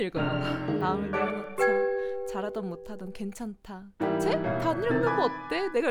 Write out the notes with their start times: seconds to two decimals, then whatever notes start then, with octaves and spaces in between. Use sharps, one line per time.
0.16 F1 C#2 C3 D4 F6
0.68 D#3 G#3 A#3
0.81 D#2
1.13 G3 A4 C#5 D5 F#5 D6
1.58 G4 B4 G5 G#6
4.00 G#2 E3 G3 A#3 E4 G4
4.44 A1 B2 E4 F5
4.72 G#1
4.89 C3 D#3 E3 C4 A6
5.06 B4 G#5 D6 G#6